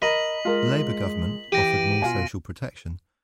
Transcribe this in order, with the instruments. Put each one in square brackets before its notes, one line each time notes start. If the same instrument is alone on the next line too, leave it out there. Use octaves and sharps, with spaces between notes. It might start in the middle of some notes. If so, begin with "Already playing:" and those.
[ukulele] A#4 A#5 B5 [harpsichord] D#5 [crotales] B6 F#7
[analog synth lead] G#3 [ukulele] F4 A#4
[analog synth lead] E3 [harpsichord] G4 [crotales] A#6 D7 D#7
[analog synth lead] B2 [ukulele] F4 F5 G#5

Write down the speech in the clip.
The Labour government offered more social protection,